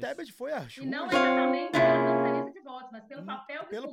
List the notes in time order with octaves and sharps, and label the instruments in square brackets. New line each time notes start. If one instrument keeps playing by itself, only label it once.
[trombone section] C4 [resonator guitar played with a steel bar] F4 C#5 F5
[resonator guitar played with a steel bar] C3 E4 F4 [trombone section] A#3 C#4 G#4